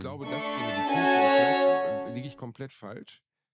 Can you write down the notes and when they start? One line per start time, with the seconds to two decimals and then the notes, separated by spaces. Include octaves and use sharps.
0.23 A3 D4 A4 C#6
0.56 A5
0.89 C#4 F#4 A4 G#5
1.21 C#5